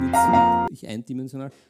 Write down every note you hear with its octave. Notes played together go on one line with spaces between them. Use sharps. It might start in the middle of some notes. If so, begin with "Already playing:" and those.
Already playing: F2
F5 A#5
F3 A#3
F5 A#5